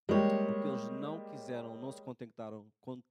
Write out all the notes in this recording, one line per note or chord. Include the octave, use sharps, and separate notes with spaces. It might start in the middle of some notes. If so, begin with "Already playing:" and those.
G3 G#3 A#3 G4 C#5